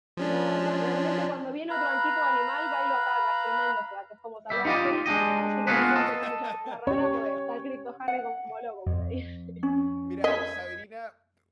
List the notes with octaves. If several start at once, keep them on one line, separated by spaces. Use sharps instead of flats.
F3 C#4 D4
B4 F5 A#5 B5
G3 E5
D#4 F4 G4 D5 D#5
G#3 D4 G4 D#5
A#3 B3 F4 F#4 G#4 B4
A4 D#5
C#4 G4 C#5
F#5
F2
C#4
D#5 G#6 B6